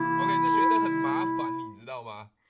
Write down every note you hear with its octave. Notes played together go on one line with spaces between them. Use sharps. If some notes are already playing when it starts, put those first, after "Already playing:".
Already playing: C3 E3 A#3 E4
C3 G3 A#3